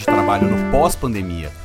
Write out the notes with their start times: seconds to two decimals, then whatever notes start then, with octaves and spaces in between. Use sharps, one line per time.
0.07 D4 F4
0.41 G3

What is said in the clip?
de trabalho no pós-pandemia